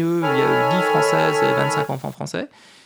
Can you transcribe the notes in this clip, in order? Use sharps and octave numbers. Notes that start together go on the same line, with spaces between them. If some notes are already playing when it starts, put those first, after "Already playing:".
D#3 A4 C#5 G#5 B5 F6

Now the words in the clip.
eux, il y a eu 10 Françaises et 25 enfants français